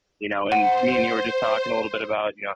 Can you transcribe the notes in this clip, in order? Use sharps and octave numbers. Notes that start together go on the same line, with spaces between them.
C5 F#5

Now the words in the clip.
you know, and me and you were just talking a little bit about you know